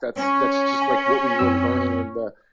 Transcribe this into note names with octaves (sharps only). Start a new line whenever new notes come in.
C#4
G#5
F#2 C4 E6